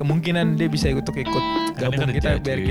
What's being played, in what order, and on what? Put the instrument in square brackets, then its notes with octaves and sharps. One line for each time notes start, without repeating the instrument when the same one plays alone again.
[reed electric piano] A3
[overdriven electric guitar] E4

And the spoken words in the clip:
kemungkinan dia bisa ikut ikut gabung kerja, kita biar cuy.